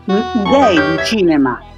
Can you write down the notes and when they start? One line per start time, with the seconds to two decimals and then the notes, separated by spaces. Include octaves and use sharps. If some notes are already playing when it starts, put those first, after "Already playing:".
0.09 F#4
0.45 F#2 B4 G#5 A5 C#6
0.61 G4 D#5 D#6 G6
0.77 G4 C#5 C#6 F6 G6
0.98 E5 G#6 B6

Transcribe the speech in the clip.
idee di cinema